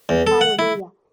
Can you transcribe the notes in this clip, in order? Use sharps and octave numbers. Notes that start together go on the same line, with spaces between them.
E2
A4
F#5
E4